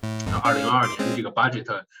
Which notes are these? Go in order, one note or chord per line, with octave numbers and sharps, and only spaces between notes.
A2
G#1 F2 G#2
C#4 F5
C6 D6
G#3 C4 C#4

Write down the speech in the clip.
二零二二年的这个 budget